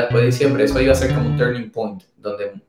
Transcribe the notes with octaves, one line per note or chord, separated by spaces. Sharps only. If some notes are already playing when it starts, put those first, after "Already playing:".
B2
C#4
G#1
E2
D3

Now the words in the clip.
Después de diciembre, eso iba a ser como un turning point, donde